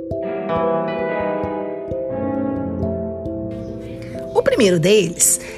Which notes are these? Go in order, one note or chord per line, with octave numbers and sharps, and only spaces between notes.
F#3 G3 A#3
E3
B4
G3 D#4 G#4
A1 F#2 B2 D#3 A3 C#4
F2 A3
B1 A2
G#2 B2 F3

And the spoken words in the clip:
O primeiro deles